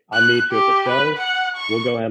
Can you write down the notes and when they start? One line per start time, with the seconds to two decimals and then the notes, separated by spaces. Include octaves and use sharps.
0.13 F#6
0.51 G4
0.88 B4
1.17 F#5
1.56 C#6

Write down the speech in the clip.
I'll meet you at the show. We'll go ahead